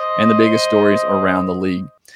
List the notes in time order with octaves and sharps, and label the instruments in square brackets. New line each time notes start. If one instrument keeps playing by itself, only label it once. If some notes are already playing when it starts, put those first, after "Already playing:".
Already playing: [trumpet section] C5 D#5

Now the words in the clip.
and the biggest stories around the league.